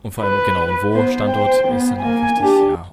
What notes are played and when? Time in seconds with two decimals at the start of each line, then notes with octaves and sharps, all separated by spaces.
0.21 B4
0.94 B3 C5
1.30 C5 G5
1.68 B3
2.00 A#3 G#5
2.40 D4 G4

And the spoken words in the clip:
Und vor allem, genau, und wo Standort ist dann auch wichtig, ja.